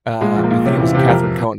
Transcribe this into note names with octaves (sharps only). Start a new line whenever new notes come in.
A#2 G#3
A#1
A#3
A#2
C3 C#4
E4
E2
C3 G4
F2 A#4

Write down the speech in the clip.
uh, I think it was Catherine Cohen,